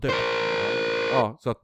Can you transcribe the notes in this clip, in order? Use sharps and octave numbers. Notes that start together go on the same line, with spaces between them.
A#4 C5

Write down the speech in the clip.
dö. Ja. Ja, så att